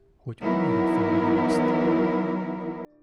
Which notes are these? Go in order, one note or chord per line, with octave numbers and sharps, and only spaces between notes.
E3 F#3 B3 D#4 E4 A#4